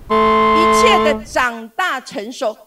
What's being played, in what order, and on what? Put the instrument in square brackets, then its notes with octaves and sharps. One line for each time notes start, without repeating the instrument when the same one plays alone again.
[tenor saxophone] A3 [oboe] C6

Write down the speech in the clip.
一切的长大成熟。